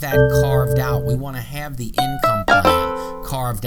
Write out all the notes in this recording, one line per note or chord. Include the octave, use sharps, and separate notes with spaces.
C2 C3 A4 D5 G6
F#5
E5
D4 F5 G#5 A#5
C4 A4 B4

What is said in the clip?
that carved out. We want to have the income plan carved